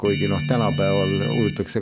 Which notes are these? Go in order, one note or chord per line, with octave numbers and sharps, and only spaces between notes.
D3 F#3 A#3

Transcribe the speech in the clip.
kuigi noh, tänapäeval ujutakse